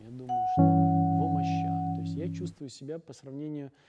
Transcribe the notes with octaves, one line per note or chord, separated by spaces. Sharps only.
F#5
G2 E3 C#4